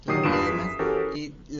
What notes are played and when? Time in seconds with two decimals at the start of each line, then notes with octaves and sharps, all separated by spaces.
0.08 A#2 D#3 F#3 G4 D#6 C7
0.23 E2 G2 F4 B4 D7 E7
0.47 F#2 G#4 B6
0.79 E3 C#4 F#4 G4 A4 A#4